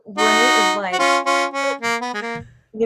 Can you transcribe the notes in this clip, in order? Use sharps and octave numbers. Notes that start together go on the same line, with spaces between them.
D#4 F#4
F#4
C#4 F4
C#4 F4
C#4
A#3
B3
G#3
A#3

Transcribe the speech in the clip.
Ronit was like, you